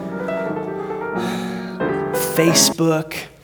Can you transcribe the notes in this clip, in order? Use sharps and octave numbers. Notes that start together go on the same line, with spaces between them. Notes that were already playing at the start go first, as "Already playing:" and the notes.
Already playing: G#1 F#2 C#3 E3 G3
A#4
B4
E5
A#4
G#1 G#2 D#3 F#3 A4
A4
G4
G#4
A4
A#4
A#1 A#2 F#3 A#3
E1 D2 D3 F3 A3 C5
G4
B4
C5
C3 E3 G#3 C#4 C#5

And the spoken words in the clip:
Facebook